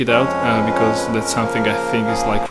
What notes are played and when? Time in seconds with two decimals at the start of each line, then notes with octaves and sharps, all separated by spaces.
0.07 F2 F3 G#3 C#4 C#5
0.40 B4
0.74 C#5
0.97 B4
1.18 A#4
1.40 C#3 F3 A#3
2.08 G#4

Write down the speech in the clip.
it out because that's something I think is like